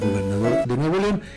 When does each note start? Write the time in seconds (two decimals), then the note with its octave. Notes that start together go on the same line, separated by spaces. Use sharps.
0.01 A2 B4
0.44 E3 C#4 E4 E5